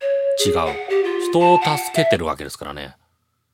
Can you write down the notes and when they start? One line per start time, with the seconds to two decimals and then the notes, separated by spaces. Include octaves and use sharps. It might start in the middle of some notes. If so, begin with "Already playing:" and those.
0.01 C#5
0.38 G#4
0.66 F#5
0.89 G4
1.04 F4
1.39 A5
1.61 F#5
1.95 E5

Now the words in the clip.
違う。人を助けてるわけですからね。